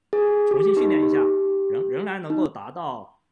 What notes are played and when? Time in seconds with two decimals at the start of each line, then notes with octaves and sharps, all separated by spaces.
0.13 G#4
0.51 G4
0.77 D#4
1.02 G4
2.30 D#4